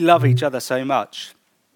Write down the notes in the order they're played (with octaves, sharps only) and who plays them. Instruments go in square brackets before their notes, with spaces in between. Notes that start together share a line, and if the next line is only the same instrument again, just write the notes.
[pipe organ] B2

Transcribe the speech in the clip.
love each other so much.